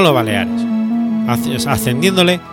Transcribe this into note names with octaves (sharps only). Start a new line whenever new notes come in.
E4
A#3
A#3
A3
A#3
A3
A#3
A#3
A#3
A3
A3
A#3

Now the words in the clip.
los Baleares, ascendiéndole